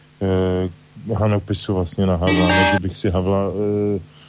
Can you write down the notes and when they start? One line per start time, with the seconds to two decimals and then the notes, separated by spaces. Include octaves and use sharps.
2.27 F3 D4 D#4 G4
2.49 G#3 D5 G#5 A#5 G6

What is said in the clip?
e, hanopisu vlastně na Havla, ne, že bych si Havla e,